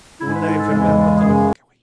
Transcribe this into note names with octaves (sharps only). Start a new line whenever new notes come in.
G#2 G#3 E4
B4
A4
A4
E2 C#3 E3 G#3
F#2 C#3 G#3 G#4